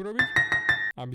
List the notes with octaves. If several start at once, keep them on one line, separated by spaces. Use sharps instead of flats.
A6
A#6
A#6
A6